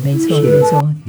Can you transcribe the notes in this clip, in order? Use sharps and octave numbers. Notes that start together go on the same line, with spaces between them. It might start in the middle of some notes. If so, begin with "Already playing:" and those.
E4
A4
B4
A5